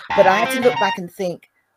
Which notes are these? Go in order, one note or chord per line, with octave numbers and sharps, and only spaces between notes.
D2
F3
C4
D3
A#5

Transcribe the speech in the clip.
but I had to look back and think,